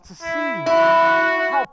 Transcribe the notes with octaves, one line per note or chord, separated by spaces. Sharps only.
E4
E4 F#4